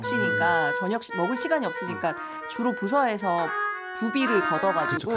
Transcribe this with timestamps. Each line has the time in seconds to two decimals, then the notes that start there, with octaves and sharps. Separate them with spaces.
0.04 B4
1.10 A#4
1.23 A#4
1.36 B4
1.63 B4
1.75 A#4
1.89 F#4
2.02 F4
2.15 D#4
2.29 D#4
2.42 A#4
2.55 B4
3.22 A#4
3.39 F#4
3.48 G#4
3.73 F#4
4.20 D#4
4.27 F4
4.41 D#4
4.54 C#4
4.67 D#4
4.80 F4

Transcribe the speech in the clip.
9시니까 저녁 시- 먹을 시간이 없으니까 주로 부서에서 부비를 걷어가지고 그렇죠.